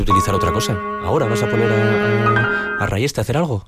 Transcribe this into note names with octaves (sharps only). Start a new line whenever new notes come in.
G#3 C#6
G#3
D#6
G6
F6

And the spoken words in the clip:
utilizar otra cosa. Ahora vas a poner a, a, a Rayeste a hacer algo.